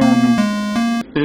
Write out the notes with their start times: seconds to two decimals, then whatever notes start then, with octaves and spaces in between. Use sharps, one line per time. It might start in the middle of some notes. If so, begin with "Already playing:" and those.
0.01 A#3
0.38 G#3
0.76 A#3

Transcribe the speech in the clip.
en nous et